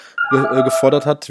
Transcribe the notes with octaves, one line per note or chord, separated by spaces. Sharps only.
F6
G#5
D6
G#5
E5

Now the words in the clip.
ge äh, gefordert hat.